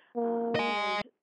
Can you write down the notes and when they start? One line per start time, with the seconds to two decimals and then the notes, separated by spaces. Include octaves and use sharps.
0.16 A#3
0.56 D#5 G#5